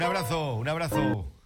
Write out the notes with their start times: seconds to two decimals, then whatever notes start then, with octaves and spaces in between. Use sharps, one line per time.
0.03 B4 F5 B5
0.92 G#2 C5 A#5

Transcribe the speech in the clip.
abrazo, un abrazo,